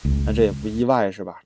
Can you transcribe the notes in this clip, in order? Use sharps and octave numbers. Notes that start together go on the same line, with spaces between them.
C#2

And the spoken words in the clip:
那这也不意外是吧？